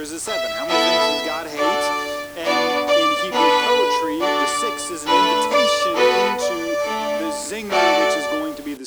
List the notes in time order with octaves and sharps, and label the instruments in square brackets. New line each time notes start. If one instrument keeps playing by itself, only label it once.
[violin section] E5
B3 E4 A4 E5
D4 F#4 A4 D5
B3 D4 F#4 D5
D5
B3 D4 A4 B4
D4 F#4 A4 D5
A3 D4 A4 B4
D5
B3 F#4 A4 B4
D5
A3 D4 A4
A3 F#4 A4 D5